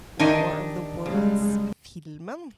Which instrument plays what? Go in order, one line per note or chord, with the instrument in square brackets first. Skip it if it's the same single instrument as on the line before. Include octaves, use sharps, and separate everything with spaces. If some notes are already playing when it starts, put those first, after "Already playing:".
[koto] D#3 G4 G#5 [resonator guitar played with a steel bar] D4 D#4 D#5
[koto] C#3 [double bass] G3 G#3